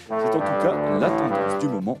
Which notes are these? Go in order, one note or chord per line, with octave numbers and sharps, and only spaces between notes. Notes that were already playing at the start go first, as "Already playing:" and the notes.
A2 A3
G2 G3
D2 D3
A1 A2
G2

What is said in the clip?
C'est en tout cas la tendance du moment.